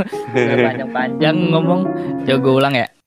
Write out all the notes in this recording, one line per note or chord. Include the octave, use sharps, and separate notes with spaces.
G#4
G#4
G#4
A#3
A#3
D#3
F#3
C#4
F4
C#3
B3